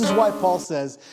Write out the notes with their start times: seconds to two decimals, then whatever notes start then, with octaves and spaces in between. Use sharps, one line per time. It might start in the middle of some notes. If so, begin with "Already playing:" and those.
0.03 D4
0.06 C#4
0.09 G#3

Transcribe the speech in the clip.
is why Paul says